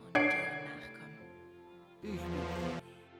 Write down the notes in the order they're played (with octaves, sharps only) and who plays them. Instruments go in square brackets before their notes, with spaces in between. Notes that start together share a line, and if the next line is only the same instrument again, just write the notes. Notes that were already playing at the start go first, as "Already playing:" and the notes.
[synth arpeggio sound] D4 C#5 F#5 [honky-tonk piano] G#6 C7 D7
[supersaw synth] E2 F3